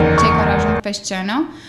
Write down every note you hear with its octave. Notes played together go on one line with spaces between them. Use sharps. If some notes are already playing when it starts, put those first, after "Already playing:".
Already playing: F#1 E2 D#3 A#3
C#6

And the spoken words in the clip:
cei care ajung pe scenă,